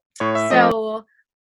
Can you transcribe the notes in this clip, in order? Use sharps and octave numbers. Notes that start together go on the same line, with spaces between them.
A2 C#5
E5
F3 A3 C4 D#5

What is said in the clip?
so,